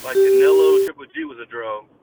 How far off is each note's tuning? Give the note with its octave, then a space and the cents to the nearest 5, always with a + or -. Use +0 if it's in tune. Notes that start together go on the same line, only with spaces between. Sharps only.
G4 -5